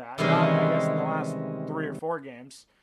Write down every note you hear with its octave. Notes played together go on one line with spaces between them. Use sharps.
C3 D#3 E3 G3 G#3 C#4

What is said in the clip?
at. Not I guess in the last 3 or 4 games.